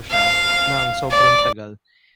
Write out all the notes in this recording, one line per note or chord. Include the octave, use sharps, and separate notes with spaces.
F5
D5